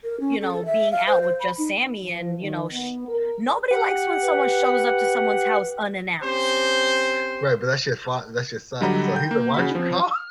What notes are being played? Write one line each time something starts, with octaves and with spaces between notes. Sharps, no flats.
A#4
C#4
A4
A4
E5
F5
C5
C5
B5
D#4
F3
D#3
B3
A#4
G4 F#5
B4
C4 C#4 G4 C5
D3 F#3 G3 D#5 A#5 B5
G5 G6
A#3
C#3 F#4 B5
F3 C4